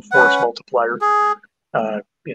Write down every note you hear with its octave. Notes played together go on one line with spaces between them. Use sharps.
C#4 B4 F#5
G#4